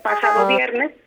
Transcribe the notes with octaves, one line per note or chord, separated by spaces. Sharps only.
G#4
G#4
G3